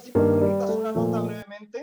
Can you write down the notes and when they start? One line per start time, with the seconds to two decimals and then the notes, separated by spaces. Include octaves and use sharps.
0.15 G2 D#3 A#3
0.41 G3
0.69 A3
0.95 A#2 F3 A3